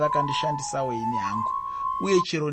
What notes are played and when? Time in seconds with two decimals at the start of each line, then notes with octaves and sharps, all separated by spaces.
0.01 C6
0.10 B5
0.22 G#5
0.27 A5
0.61 G#5
0.79 A5
0.95 A5
1.13 B5
1.24 C#6
1.31 C6
1.47 C#6
1.82 C6